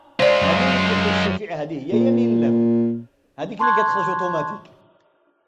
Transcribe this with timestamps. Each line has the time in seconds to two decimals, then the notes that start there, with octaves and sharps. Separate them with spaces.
0.20 G#3 F4 C5 D5
0.42 F#2
1.93 A#2
3.59 A5 C6 C#6 F#6 G#6